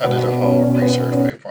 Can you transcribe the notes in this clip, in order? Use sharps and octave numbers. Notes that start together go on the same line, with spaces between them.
B2 B3
B3
C#4
B2 C#4
B3
C#4